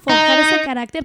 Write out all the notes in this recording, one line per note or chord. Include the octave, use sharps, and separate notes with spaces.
D#4